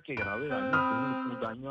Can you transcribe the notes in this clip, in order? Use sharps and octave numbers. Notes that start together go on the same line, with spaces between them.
F#6 D7
C4
B5 D#6 F6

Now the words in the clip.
que grave daño, este es un daño